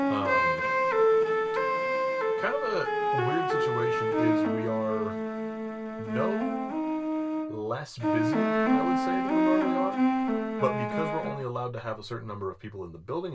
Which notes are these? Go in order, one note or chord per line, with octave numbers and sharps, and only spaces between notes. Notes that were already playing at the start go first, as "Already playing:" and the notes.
Already playing: C#4
C5
C5
A4
A4
C5
A4
G#4
F#4
A4
D#4
A3
A3
C4
D#4
D#4
A3
C4
D#4
C4
C4
A3
G#3
G#3